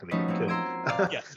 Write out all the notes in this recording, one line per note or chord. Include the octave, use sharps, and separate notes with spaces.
F3 A3 C#4 D#4 F#4 B4
A3 A#3 C4
A#5 C6 E6 G#6 A#6 D7
D5 F5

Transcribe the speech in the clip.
going to get killed. Yes,